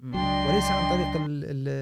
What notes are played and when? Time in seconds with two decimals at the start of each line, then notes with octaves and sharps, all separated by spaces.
0.14 C#2 F#3 D4 D#5 G5 C6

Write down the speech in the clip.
وليس عن طريق